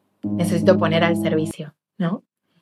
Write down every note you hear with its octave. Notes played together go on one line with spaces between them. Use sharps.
G#2
G#2
E3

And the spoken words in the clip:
necesito poner al servicio, ¿no?